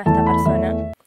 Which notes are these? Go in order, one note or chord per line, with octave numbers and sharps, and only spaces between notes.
E2 E3 A3 A5
B5
E2 E3 A3 E5